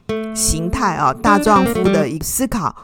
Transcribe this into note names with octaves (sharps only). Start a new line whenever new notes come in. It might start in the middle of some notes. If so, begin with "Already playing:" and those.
A3
D4
D4
C4
A#3
A3
G3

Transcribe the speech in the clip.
形态啊，大丈夫的一个思考。